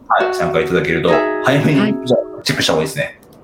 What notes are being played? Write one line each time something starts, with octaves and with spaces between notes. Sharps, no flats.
F#4
D#4 G#4 E5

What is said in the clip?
はい、参加いただけると、早めに、はいじゃあ、チェックした方がいいですね。